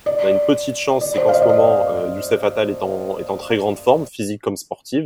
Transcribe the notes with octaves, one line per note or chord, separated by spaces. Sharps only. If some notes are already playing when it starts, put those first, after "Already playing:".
D5
D5
C5
F5
D#5
D5
D#5